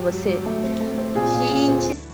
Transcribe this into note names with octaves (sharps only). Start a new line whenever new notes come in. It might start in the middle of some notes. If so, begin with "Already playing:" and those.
Already playing: G4
F#3
F#3
A3
C4
A3
C4
A#2 G#4
A#2
A#2
C4